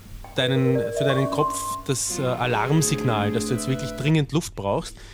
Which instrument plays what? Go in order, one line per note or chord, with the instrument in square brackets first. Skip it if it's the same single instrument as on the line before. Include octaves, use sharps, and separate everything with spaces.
[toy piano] G5
B4
A#4
D5
E5
C#6
C#4
C6
[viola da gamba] F#3 B3 F4
[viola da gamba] D#4 F#4 [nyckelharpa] G#4
[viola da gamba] A2 D3 C4
[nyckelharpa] B4 E5